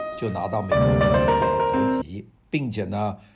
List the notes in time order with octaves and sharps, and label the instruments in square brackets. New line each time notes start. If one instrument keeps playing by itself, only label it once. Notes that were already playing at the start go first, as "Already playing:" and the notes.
Already playing: [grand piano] D#5
[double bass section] D2 C3 G3 A#3 [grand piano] D5
[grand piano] D5
C5
A#4
C5
A#4
C4